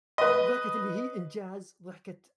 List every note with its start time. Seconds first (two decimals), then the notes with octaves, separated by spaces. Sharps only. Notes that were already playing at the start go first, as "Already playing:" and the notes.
0.18 B4 D#5